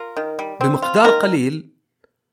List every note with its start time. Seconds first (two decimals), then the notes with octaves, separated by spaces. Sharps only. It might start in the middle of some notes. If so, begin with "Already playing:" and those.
Already playing: F4 A#4
0.17 D#3
0.39 G3
0.61 C4
0.82 F4
1.04 D#3 A#4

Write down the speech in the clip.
بمقدار قليل